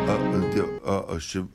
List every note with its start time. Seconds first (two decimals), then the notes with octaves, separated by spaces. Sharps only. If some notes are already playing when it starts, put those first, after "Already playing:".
Already playing: C#2 C3 F#3 C4 D#4 G#4
0.42 G#4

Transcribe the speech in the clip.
a, a, Shab-